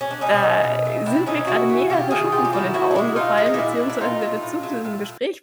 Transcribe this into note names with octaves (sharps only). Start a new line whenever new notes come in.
C#4
D4
B2 C#4 D#4
F#3 A3
B2
F#3 A3
C3 D4 E4
E3 A3 C#4 D#4
C3 E4 F#4
E3 A3
C3 F4 G4
D#3 F#3 A3 F#4 G#4
C3 F4 G4
G4
D#3 F#3 A3 E4 F#4
D3 E4 F#4
D#4
F3 G#3 D4 E4
D3 D#4 F4
F3 G#3 E4
D#4
A#2 D4 E4
F#3 A3
E4
A#2 D#4 F4
F#3 A3
A2
F#3 A3
A2